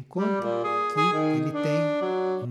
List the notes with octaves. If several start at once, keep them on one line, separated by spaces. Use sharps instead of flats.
G3
A#2
G#4
G#4
D#3
D4
F#3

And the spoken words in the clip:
conta que ele tem um